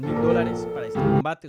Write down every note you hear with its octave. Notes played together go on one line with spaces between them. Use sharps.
A#1 A#2 F3 A4
A#4
A4
C#2 C#3 E3 G4